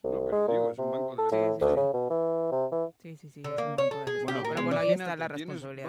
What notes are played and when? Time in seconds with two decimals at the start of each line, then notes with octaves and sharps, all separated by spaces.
0.04 C2
0.32 G#3
0.48 A#2
0.78 C3
1.18 A4
1.32 A2
1.61 D2
1.77 C#3
1.93 B2
2.10 E3
2.52 C3
2.72 E3
3.44 D3
3.58 A#3
3.78 C#5
3.91 A4
4.07 G#4
4.28 G4
4.45 A#4
4.57 G#3
4.71 D5